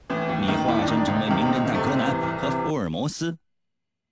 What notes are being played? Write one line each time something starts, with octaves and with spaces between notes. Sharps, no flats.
A2 E3
D#2
D#3
D#2 E4
D4
D#3 D#4
D4
C#2
C3 D#3
C#2 C4
C3 D#3
A3
C2 C4
C3 E3
C2
C3 E3